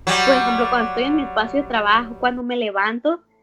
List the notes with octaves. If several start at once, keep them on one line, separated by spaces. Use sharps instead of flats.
F#3 G3